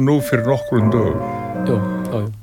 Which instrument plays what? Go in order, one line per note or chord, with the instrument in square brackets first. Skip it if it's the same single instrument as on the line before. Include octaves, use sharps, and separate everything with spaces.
[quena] D5
[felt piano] D#2 G#2 B2 [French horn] C#5 [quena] E5
[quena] F5
[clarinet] F#3 [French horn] D#4 [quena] C5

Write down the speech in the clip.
nú fyrir nokkurinn dögum. Já, já, já.